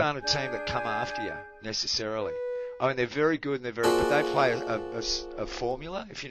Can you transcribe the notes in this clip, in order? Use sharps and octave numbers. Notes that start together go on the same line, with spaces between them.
D4 G#4 G#5 G6
B4
F3 A#3 F#4 G#4 A4 D5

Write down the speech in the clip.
aren't a team that come after you necessarily. I mean, they're very good and they're very, but they play a formula, if you